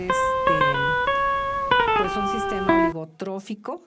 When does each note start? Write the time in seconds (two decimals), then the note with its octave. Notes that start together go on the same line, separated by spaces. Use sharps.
0.10 C5
0.47 C#5
0.61 C5
0.74 B4
1.07 C#5
1.71 B4
1.80 A#4
1.88 A4
1.96 G#4
2.04 G4
2.69 E4